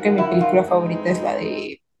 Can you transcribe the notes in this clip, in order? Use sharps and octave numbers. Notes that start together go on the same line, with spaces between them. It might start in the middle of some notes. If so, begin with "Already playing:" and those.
Already playing: D#3 F#3 A#3 C#4 F#4
E4
F4
G2 E3 G#3 C4 D#4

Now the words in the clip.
que mi película favorita es la de